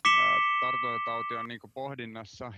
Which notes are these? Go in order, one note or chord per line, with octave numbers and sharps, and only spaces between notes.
D6 B6 C#7 E7 G7